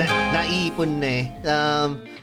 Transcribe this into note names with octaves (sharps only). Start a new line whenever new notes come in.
G#3 C4 G#4 F5 G5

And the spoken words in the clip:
na, naiipon na eh. Um,